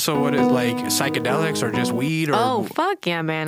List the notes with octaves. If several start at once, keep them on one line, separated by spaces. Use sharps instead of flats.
D#3 B3
D#3 B3
D#3
G#2
D#3
D#3 G#3
G#2
F#3 B3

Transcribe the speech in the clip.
So, what is like psychedelics or just weed or Oh, fuck yeah, man.